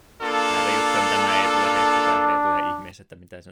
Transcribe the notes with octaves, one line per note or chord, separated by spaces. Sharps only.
A#3 D4 F4 A4